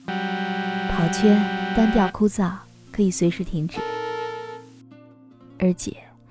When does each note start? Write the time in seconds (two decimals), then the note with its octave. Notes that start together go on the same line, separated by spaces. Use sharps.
0.08 F#3 G3
3.74 A4 A#4